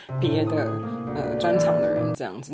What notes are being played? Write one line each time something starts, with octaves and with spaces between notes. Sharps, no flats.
C3
A2
D#6
G#4
A#3
D2
B4
D5
E3
D#4
A#2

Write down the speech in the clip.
别的呃专长的人，这样子。